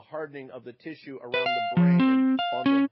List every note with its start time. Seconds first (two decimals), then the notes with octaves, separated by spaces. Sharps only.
1.34 B4
1.46 F5
1.77 F3
2.00 C4
2.39 F5
2.66 C#4